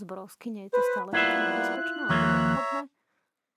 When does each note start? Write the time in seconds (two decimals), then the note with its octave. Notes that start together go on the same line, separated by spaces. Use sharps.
0.73 B4 C5
1.13 G3 A#3 B3 E4 F4 E5 F#6
2.09 D#2 F3 A#3 C#5 E5 A#5